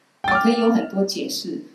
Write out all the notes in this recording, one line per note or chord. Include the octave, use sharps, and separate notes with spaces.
G5 D6 F6 A6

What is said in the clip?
呃，可以有很多解释。